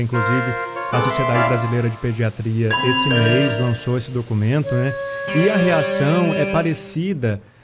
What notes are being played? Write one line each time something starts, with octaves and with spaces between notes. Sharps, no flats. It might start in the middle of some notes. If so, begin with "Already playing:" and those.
F4 A#4 C5
F4 C#5 C#6
G#3 B3 C4 A4 D6 F#6
E5 C6
C#4 E4 F4 D5 E5 F5
C#3 C4 B5 G#6 F7
D3 F3 A#4 D5 E5 G6
C#5
G3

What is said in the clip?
inclusive a Sociedade Brasileira de Pediatria esse mês lançou esse documento, né? E a reação é parecida,